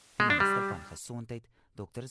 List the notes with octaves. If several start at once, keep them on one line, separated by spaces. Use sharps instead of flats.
G#3
D4
G3